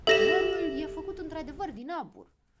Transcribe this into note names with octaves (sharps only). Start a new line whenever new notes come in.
G4 A4 E5 A#6 E7